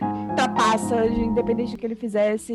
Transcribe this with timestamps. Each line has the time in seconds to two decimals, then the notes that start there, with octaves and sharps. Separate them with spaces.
0.01 G#2 G#5
0.29 F3 G#5
0.56 F3 A#5
0.83 G#2
1.10 G#2
1.36 F3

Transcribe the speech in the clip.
trapaça, independente do que ele fizesse.